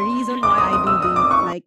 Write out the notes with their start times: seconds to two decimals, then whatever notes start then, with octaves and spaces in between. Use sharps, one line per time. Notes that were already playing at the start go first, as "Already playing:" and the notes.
Already playing: C6
0.43 D6
0.58 D#6
0.73 D#6
0.87 E6
1.02 D#6
1.16 D6
1.31 C#6